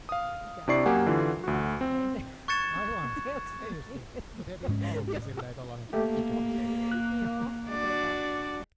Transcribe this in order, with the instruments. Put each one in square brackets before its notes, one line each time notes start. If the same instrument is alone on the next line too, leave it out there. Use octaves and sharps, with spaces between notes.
[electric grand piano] F5 D#6
C3 D4 E4 D5 C#6 C7
F#2 A#3 G4 F#5 G#5
D3 E3 F4
D2 F#4
C4
[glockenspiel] C#6 F#6 G#6 A6 C#7 E7
[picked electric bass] G#2 G#3 C#4
[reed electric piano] A3 G4 [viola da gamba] A#3
[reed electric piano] F#6
[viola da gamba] D4 F#4 D5